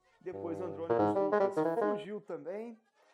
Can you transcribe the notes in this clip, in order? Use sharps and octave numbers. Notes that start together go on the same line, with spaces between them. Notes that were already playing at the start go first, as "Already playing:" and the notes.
G2
A#2
G#2
G3
G#3
G3
D#3
E3
A#3
G#3